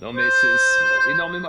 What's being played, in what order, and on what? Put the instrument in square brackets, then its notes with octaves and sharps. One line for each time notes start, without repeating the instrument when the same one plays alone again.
[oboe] C5